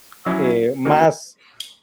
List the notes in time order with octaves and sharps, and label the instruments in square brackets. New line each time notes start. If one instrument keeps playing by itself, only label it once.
[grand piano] F#3 C#4 E4
D#3 A#3 C#4 F#4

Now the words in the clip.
eh, más,